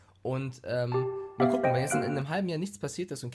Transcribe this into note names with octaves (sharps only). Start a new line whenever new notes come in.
G4 A5
B3 G4 E5 F5
C5 D#5 G5
A#3 F#4 F5 F#6 D7